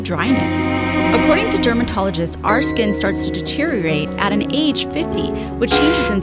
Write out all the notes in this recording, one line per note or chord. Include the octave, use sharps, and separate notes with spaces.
F3 C4 D#4
D#4 A#4 C5 B6
A3
B1 F#2 D4 F4 G#4 B4 F#5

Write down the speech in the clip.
dryness. According to dermatologists, our skin starts to deteriorate at an age 50, with changes in